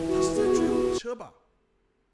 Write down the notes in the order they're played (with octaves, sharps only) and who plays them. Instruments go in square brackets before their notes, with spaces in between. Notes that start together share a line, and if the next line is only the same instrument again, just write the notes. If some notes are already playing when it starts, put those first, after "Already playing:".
Already playing: [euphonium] E3
[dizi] F#4
[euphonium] B3 [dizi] G#4
[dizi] F#4
E4
G#4
F#4